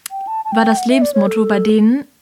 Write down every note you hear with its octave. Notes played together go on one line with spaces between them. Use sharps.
G5
A5
A5
G5
F#5
E5
D5
C#5
A4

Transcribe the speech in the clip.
war das Lebensmotto bei denen